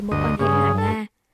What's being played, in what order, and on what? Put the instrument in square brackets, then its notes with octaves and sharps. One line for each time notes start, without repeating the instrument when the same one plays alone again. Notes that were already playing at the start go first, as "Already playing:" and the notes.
[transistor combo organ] D2 D#5 [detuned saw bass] G2
[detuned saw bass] G2 [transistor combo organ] C#3 [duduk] G#4
[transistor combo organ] A4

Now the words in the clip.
mối quan hệ Hàn-Nga.